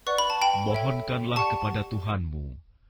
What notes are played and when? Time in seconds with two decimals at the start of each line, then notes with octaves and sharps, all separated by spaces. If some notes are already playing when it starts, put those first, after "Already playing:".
0.07 B4 D5 F#5 C#6
0.18 B5
0.30 A5
0.42 G5 B5
0.71 A4 C#5 E5 G5
1.36 G4 D5 F#5 A5 C#6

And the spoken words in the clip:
Mohonkanlah kepada Tuhanmu